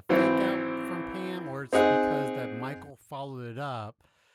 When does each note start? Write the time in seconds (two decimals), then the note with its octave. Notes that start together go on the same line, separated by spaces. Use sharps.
0.09 G#1 E3 F#3 C4
1.73 C4 D#4 G#4 F#5